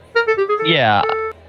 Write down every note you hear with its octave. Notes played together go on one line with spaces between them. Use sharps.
A#4
A4
G4
G#4
A4
A4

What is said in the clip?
Yeah,